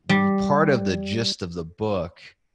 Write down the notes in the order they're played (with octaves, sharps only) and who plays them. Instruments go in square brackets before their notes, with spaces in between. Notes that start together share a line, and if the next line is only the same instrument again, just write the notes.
[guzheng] G3